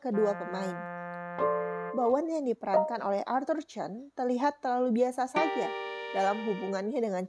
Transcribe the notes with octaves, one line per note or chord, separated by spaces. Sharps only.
F3
A4 D5 C6
D#5 F5 A#5
G4 A#4 D5